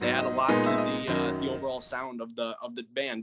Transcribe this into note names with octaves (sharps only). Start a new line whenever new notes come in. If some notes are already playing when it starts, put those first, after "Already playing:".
Already playing: G#2 F#3 B3
D#5
A#2 G#3 B3 D#4
E5
D#5
F#2 D#3 F#3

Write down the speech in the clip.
They add a lot to the uh, the overall sound of the of the band